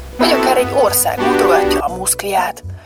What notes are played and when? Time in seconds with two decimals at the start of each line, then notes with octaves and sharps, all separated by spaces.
0.19 B3 C4 E4 F#4 A4
0.58 B3
1.17 B3 D4 F#4 G4